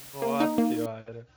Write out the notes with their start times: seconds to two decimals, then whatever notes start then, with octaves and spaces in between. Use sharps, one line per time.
0.22 A#3
0.40 D#4
0.58 A#3